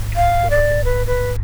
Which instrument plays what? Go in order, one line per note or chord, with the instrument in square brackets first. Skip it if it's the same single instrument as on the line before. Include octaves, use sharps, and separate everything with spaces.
[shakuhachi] F5
D5
B4
B4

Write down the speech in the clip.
福岡県、